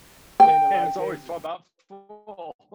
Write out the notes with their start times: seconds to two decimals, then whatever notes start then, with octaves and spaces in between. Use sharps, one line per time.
0.40 G5